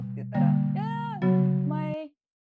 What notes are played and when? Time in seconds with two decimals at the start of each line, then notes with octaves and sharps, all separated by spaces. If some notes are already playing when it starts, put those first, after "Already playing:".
Already playing: B2 G3
0.35 D3 G3 A#3
1.22 C#3 F#3 B3 F#4